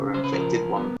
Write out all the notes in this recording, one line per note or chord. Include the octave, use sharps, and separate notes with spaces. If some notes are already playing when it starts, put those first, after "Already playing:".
Already playing: C#3
C5
B4
F3 A#4
B3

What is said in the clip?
were inflicted. One